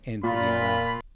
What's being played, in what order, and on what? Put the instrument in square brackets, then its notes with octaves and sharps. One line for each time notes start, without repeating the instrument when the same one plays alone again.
[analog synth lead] A#2 [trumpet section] F4 B5